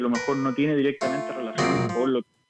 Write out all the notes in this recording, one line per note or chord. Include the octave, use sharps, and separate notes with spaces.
A#4 B4
A3 F4
A#1 F#3 A#3 C4 G#4 D5
F3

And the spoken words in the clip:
lo mejor no tiene directamente relación con lo que